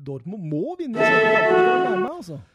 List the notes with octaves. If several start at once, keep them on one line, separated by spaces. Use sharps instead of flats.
A4 E5
F#4